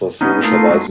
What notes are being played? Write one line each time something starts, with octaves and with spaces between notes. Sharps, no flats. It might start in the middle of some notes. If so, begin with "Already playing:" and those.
B3 C#4 D#4
A3 D#4 F4 A4 A#4
F#3 G#3